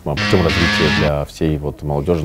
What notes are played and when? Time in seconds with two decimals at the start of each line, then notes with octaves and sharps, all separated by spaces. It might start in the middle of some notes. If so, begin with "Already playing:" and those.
0.18 G#2
0.49 G2
0.60 G#2